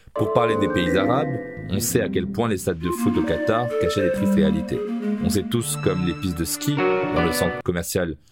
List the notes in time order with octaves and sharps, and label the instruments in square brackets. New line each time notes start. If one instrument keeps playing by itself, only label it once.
[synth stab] E4 D5 [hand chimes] A4 C6
[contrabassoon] D#2 [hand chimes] D4 G#4 C5
[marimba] G6
[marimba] C4 D4 B4 [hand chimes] A#6 B6
[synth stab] C3 F3 F4
[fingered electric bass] G#1
A#2
F2
G3
E1
[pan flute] F4
A#3
D#4
D5
A4
C5
G3
A#3
G#4
A#3
G#3
A#3
[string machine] D3 E6
D4
[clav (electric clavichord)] F#3 F#4 A#4
B3 D5